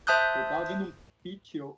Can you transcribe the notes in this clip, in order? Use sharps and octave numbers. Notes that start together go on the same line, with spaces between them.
C5 E5 A5 D#6 F#6 G6